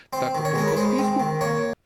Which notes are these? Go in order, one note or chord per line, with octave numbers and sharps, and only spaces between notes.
C4 C5
D#3
C#5
G#3 A#4
B4
G#3 C5
C4
D#3
A#3 C#5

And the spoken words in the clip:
Так как он по списку,